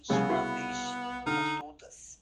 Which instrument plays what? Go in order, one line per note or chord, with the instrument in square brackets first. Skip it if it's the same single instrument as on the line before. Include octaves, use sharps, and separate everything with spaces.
[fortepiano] C2 C#3 [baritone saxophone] B3 [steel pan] G#4 G#5
[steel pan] E4 F#4 B4
[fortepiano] D3 F6 [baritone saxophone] D#4